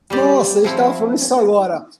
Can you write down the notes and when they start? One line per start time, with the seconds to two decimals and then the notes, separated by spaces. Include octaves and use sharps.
0.10 G3 C4 G4 D5
0.64 F3 C4 E4